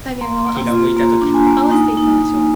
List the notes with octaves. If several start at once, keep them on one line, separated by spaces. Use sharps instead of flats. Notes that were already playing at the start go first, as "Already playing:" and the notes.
A#3 C6
A#3
F4
A#3 A#5
D4
G#5
A#3
D#4
D#4
D#4